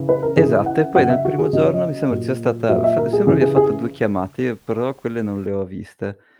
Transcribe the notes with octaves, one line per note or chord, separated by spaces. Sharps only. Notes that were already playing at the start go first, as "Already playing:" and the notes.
Already playing: C#3 E3
B4
A#4
C#3 E3 G#4
F#5
C#3 F#3 F#5
E5
F#4
G#4
C#3 F#3 D#5
C#5
D#5
A#2 F#3
A#2 F#3 E5
E5
A#4
G#4
C#3 E3 G#4
G#4
G#4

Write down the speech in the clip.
Esatto, e poi nel primo giorno mi sembra ci sia stata sembra abbia fatto 2 chiamate, però quelle non le ho viste.